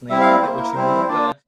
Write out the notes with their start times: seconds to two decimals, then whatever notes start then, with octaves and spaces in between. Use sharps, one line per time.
0.09 G3 C4 E4 E5
0.21 F5
0.42 A#3 E4 C5
0.59 A#4
0.75 G3 C4 E4 C5
1.08 A#3 D4 F4 D5